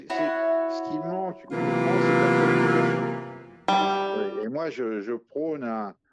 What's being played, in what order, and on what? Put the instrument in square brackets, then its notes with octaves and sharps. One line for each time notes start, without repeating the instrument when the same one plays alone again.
[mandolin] E4 F#4 C#5
[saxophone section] C3 E3 F#3 A#3 B3 F4
[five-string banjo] G3